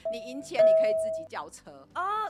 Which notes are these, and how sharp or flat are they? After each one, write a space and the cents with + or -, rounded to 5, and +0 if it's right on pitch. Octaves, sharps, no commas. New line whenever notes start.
E5 -10
E5 -40